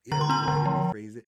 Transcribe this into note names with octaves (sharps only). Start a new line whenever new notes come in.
D3 A#5
C6
C4 A#5
D3
F3